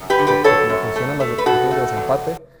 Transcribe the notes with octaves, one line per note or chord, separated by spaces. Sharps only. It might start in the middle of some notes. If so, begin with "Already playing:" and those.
Already playing: F#2
G4 B4
D3
G4 B4
F#3 A4 C#5
F#2
A3
A3
B4
B2 F#4 A4
A3
E2